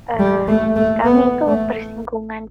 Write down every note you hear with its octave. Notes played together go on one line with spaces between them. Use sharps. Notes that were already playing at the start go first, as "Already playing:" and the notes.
G3
A3
A3
B3
A3